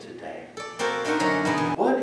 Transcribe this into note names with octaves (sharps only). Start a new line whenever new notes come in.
A4 D5
A#3 C4 F#4 G4 A4 A#4
A3 D4 D#4 A#4 C5 F#5
F#2 D3 C5 C#5 D#5 A#5
G2 B2 G3 B3 G#4 B5
E3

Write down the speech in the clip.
today? What